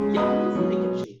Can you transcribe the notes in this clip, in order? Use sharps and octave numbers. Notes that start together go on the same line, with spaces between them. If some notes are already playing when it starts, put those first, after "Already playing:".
Already playing: C#3 G#3
B3 F#4 B4 D#5
B2 F#3